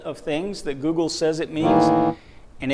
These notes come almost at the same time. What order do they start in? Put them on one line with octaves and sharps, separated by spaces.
A2 D#3 A#3 E3